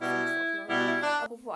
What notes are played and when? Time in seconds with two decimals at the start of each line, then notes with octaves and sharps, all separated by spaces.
0.01 B2 G3 B3 E4
0.69 B2 G3 B3 E4
0.86 E4
1.03 D4